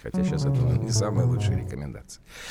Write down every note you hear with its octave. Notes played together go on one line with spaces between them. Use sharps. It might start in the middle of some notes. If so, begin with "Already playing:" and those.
F#3
D3
C#3
B2
A2
A2
B2
G#2
F#2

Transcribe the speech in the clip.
Хотя сейчас это наверное, не самая лучшая рекомендация.